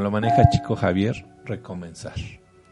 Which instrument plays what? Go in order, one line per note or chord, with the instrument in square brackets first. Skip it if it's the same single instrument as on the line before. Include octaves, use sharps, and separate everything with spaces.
[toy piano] D4 F5